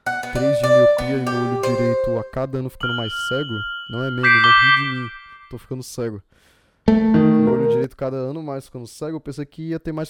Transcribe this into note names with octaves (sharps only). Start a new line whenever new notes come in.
F#5
B3
D5
D5
B3
G4
C5
F6 F#7
D6 G6 B6 C7 D7
D6 B6 G7
A3
D#3
A#4